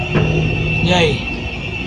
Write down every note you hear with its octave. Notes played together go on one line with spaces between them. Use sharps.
D#1 G#1 F#2 D#3